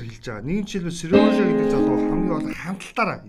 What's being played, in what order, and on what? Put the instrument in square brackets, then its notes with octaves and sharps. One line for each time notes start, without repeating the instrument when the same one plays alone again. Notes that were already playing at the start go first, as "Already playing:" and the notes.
[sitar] G#3 D4 C5 [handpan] A3 C4
[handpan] D#4